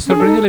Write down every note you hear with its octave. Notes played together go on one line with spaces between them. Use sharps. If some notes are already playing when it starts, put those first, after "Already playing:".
C#4 G#4
D4
D#4 A4